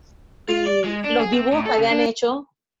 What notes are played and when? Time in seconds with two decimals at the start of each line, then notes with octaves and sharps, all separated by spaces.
0.48 F4
0.66 D5
0.84 G#3
1.04 D4
1.19 G#4
1.32 C4
1.52 A2
1.65 A4
1.78 C#3
1.90 D4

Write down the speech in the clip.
y los dibujos que habían hecho